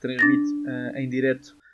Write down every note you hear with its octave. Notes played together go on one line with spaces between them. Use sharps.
D4 A6 A#6